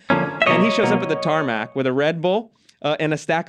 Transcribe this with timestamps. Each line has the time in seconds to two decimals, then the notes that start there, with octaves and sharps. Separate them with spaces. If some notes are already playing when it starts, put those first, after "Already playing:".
0.10 D3 F3 A#3 C#4
0.42 E5
0.46 B2 F#3 A#3 C#5 D#5
0.83 B2 F#3 A#3